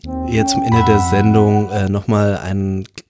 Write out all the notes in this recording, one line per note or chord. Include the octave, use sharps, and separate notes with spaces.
D#2 C4
C#4 G5
F2 E5 F#5 B5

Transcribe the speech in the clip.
eher zum Ende der Sendung äh, nochmal ein